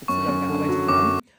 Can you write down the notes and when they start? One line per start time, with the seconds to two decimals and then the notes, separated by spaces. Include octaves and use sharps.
0.08 F#2 C#6
0.28 F#2
0.49 D3
0.69 F#3
0.88 F#2 D6